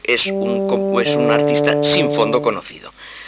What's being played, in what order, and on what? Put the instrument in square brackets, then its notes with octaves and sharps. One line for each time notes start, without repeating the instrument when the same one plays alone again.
[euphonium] G3
D3